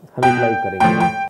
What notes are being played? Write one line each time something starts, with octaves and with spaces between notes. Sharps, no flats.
B2 G5
A2 F3 G5
G5